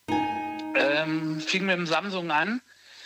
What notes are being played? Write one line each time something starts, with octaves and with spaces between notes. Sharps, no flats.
D#4 G#5